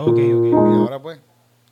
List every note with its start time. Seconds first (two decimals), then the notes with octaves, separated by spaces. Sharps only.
0.06 A#2
0.52 G#3 D#4